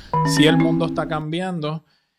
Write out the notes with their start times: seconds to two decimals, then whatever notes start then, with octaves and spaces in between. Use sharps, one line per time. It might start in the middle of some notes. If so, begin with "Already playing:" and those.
0.14 D#3
0.25 C#4
0.37 C#4
0.48 C4
0.60 E4